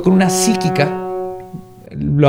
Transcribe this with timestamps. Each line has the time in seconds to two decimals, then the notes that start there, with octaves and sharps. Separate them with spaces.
0.14 F#3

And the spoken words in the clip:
con una psíquica. Lo